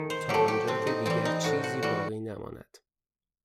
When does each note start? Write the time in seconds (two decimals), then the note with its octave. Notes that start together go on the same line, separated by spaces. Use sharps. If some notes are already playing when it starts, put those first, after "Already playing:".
Already playing: D#3 A3
0.10 C5
0.29 F#3 A3 G4
0.48 G4
0.67 A2 C4
0.87 D#4
1.06 E3 G3 C4
1.25 D#4
1.44 A2 F#4
1.64 F#4
1.83 E3 G3 F#4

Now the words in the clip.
تا آنجا که دیگر چیزی باقی نماند.